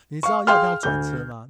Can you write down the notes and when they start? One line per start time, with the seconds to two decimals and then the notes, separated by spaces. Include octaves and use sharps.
0.23 F5 C#6
0.47 G#4 F5 G5 C6 F6
0.83 D2 G6